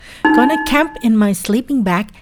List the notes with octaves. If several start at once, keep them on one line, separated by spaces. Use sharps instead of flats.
D#4